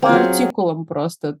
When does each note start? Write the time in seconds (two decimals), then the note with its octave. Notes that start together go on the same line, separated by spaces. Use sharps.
0.02 C4
0.06 G#4
0.09 F4
0.12 F#3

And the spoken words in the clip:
по артикулам просто.